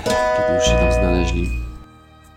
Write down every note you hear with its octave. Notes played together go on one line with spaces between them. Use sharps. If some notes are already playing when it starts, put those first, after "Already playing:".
B3 B4 D#5
A#1 D#7